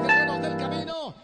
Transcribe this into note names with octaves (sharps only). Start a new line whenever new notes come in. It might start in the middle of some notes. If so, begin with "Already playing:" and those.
Already playing: G2 E3 A#3 E4
A5